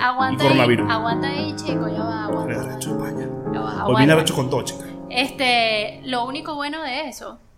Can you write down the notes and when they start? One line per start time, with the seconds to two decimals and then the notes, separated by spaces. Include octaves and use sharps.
0.19 G#2
0.49 D#3 F#3
0.78 G#2
1.08 D#3 F#3
1.38 G#2
1.68 E3 C4 D#4 A4
1.97 G#2
2.27 E3 C4 D#4 A4
2.56 C3
2.86 D#3 A3 C#4 G#4
3.16 C3
3.45 D#3 A3 C#4 G#4
3.74 F#2
4.04 C#3 E3 C4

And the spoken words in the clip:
aguanta y coronavirus. ahí, aguanta ahí, chico, ya va, aguanta, España. Ya va, Hoy con todo, chica. Este, lo único bueno de eso,